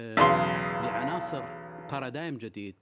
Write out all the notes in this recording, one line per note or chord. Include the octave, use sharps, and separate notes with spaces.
B1 E2 C#3 C6